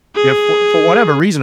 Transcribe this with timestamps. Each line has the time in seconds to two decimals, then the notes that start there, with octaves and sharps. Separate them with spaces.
0.16 G#4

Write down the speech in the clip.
yeah, for, for whatever reason.